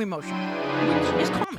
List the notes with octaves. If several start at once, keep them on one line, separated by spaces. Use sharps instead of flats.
F#3 D4 E4 G5 C6 D#7
C#3 F3 D4 D#4 G#4 B4
A#2 F#3 G#3 B3 D#4